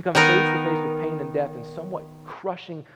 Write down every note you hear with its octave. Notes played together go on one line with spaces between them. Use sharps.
D#3 B3 D#4 A#4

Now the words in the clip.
come face to face with pain and death in somewhat crushing